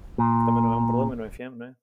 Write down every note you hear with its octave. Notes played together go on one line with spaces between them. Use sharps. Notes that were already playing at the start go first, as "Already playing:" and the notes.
A#2